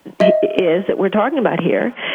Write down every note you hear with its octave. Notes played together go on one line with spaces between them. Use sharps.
D#5 E5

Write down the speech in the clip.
is that we're talking about here